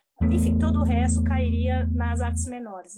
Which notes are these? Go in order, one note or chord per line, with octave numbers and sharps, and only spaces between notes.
E2 A3 B3